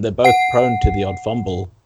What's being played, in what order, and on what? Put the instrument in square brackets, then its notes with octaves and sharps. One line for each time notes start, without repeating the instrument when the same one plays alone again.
[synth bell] F#5 C7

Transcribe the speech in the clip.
They're both prone to the odd fumble.